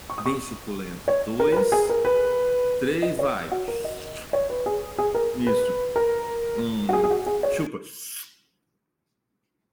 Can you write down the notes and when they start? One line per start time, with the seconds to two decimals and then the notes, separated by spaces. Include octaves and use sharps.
0.10 C#6
0.18 D#6
0.26 C#6
1.08 C#5
1.40 A#4
1.52 B4
1.56 A#4
1.72 G#4
1.89 A#4
2.05 B4
3.02 D#5
3.19 C#5
3.52 F#4
3.68 A#4
3.84 D#5
4.33 C#5
4.50 B4
4.66 G#4
4.98 G#4
5.15 A#4
5.47 B4
5.96 A#4
6.89 F#4
6.93 G#4
7.04 G#4
7.11 F#4
7.26 G#4
7.43 C#5